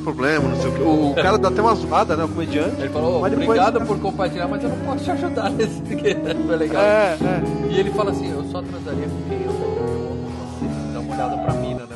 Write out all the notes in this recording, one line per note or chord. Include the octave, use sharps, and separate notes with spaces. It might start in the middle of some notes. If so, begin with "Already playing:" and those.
Already playing: D#2 D#3
E2 C3 E3 C#5
C#5
C5
C#5
A4
A4
E2 B2 G4
F#4
F#4
E4
G2 D#3
C#4
D4
E2 B2
C#4
D4
D#2 D3
D4
C#4
G2 E3 D4
C#4
D4
C#4
D2 C#3 E3
D4
D#4
D#2 D#3 E4
D2 C#3 E3 G4
G#4
G#4
G4
F#4
G4
F#2 C#3 E3
F2 C#3 E3
G4
F#4
G#4
A4
E2 B2 A#4
D2 D3
G5
F#5
F5
E5
C2 B2 D#5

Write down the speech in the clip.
problema, não sei o que. O cara dá até uma zoada, né? O comediante. Ele falou, depois- obrigado por compartilhar, mas eu não posso te ajudar nesse que foi legal. É, é. E ele fala assim, eu só transaria com quem eu amo, e eu amo vocês. E dá uma olhada pra mina, né?